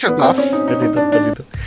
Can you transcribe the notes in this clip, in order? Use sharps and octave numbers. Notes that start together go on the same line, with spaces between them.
B3
C4
C#4
D#4
D#4
D#4
D4
D4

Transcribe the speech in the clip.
Duff. Betito, betito.